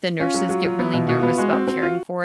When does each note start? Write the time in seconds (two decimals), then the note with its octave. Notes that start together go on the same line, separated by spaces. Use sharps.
0.20 C#4 F4
0.34 F#3 F#4
0.49 F#3 F#4
0.64 F#3 F4
0.79 B3 E4
0.93 B2 F4
1.07 B2 F#4
1.19 B3 F4
1.38 G#3 F#4
1.53 C4
1.68 C4
1.83 F4